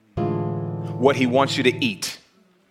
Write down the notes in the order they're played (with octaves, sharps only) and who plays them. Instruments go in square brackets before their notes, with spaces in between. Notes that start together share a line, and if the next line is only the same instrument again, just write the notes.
[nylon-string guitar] A2 D3 E3 G#3 F4